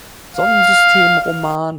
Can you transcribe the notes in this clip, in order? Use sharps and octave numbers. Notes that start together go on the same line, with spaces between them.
F5